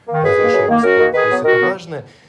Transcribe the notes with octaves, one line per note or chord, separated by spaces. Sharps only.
D#3 A#3
F#2 G#4 B4
D#3 A#3
F#2
D#3 A#3
F#2 F#4 A#4
D#3 A#3
D#3 G#4 B4
F#3 B3
D#3 F#4 A#4
F#3 B3